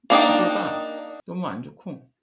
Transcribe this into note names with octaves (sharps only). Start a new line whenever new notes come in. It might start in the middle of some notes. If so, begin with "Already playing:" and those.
A#3 D4 D#4 G5